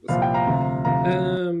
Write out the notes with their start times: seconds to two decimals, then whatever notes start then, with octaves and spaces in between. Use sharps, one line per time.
0.08 C2 A#2 F3 F5
0.22 G5
0.34 F5 A#5
0.47 D2 C3 F3
0.85 D2 C3 F3 F5 A#5